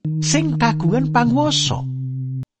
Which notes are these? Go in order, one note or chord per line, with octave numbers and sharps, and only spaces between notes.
D#3
C3
D3
C3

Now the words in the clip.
sing kagungan panguwasa.